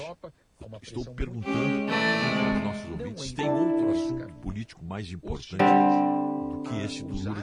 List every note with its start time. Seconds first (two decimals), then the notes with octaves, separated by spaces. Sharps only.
1.45 G#3 C#4 G4
1.88 E3 A3 D5
2.20 C3 G#3
3.39 D4 E4 A4 A5
5.59 D3 G3 C4